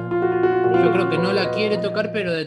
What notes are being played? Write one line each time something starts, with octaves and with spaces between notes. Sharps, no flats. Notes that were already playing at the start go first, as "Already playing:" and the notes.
Already playing: A#2 F3 F4
F4
F#4
F4
F#4
F4
A#2 F3 F#4
F4
F#4
F4
B4
D#5
A#2 F3 D#5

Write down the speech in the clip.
¿eh? Sí, Yo creo sí, que no sí, la sí. quiere tocar, pero de